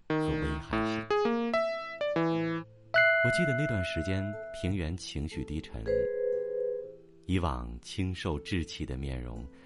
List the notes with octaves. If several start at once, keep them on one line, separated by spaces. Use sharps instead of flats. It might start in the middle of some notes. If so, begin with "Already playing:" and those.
D#3
A2
G#4
A#3
E5
D5
E3
E5 F#6 C7
G#4 B4 C5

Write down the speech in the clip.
和危害性。我记得那段时间，平原情绪低沉。以往清瘦稚气的面容